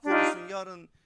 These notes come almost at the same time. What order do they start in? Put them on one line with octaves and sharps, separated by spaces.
D4 G4 F4 D#4